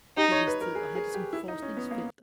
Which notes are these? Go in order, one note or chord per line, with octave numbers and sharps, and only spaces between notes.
D#4 G4
C#5
B4
A#4
G#4
G#4
G4
E4
D#4
C#4
B3
A#3